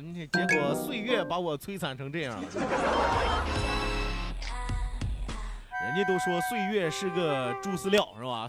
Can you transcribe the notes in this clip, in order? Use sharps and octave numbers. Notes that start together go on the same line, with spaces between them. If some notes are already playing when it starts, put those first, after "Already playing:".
F3 F#3 F4 G6
D#3 A#4 G#6 C#7 D#7
B3 D#4 G4
D4 C5
A#3 A#5 C6
A1 G#2 C#3 F3 E6
F#5 B5 G6
G4 C5